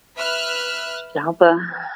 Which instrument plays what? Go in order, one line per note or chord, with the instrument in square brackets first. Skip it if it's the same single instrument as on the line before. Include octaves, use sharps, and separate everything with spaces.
[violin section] B4 E5 F6 F#6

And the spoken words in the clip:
Ich glaube,